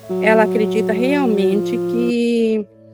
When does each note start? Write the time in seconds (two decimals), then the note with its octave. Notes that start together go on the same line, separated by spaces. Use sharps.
0.10 F#3
1.52 F3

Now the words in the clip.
ela acredita realmente que,